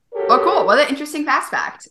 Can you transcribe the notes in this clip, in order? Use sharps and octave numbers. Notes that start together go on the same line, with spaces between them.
F#4 G4 A4 A#4 C#5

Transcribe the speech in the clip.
Well, cool. What an interesting fast fact.